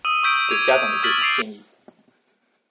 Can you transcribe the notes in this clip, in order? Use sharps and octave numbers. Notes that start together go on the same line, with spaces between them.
D#6 E6 D#7
C#6 E6 G6 B6 D7
D6 G#6
C#6 F6 G#6 A6 B6 F#7
D6 A6 C7 D7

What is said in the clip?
给家长的一些建议？